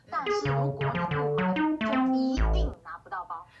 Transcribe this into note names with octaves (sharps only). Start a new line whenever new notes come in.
G#4
C#3
C#3
F3
D3
F#3
D#4
A3
C4
A1